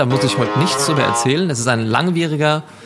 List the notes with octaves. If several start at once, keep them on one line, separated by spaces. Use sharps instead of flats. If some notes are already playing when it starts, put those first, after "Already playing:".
G2
G2
G#2
C3
C#3
C3
A#2